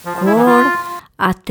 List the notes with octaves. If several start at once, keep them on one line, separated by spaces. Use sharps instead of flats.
F3
F3
E4
E3
F4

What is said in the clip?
går, att